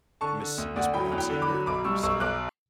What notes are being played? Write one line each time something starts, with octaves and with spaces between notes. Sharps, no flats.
D3 A5 C#6
D3
D2
D2 D5 F#5
F#3 G5 B5
E2
G5 B5
D3
B5 D6
F#3
B1 B5 D6
G3 C#6 E6
B1 C#6 E6
B1 D6 F#6